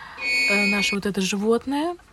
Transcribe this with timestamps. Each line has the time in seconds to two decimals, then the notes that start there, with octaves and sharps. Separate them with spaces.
0.21 C#7 D#7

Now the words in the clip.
э, наше вот это животное,